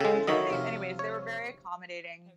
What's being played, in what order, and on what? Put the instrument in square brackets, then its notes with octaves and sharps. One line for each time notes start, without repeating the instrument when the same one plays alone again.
[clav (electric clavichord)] C#3 G#3 [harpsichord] A4
[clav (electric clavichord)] D#3 F#3 D#5 [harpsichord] C#5 E5 B5
[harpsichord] C3 F3
[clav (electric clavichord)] C#5